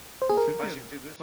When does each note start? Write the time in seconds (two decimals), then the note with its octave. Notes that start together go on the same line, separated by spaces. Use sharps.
0.22 C5
0.30 G#4
0.37 A#4